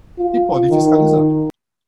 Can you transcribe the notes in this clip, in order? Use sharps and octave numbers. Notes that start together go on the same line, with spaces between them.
F4
D#3